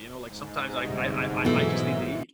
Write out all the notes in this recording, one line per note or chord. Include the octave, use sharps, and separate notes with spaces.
G#2
G1 C3
B2 E3 F#3 G#3 A3